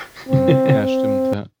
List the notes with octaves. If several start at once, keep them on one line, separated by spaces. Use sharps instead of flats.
C4
C4